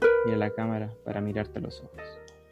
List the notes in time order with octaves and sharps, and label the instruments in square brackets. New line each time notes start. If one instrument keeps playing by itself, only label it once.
[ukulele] A#4 B4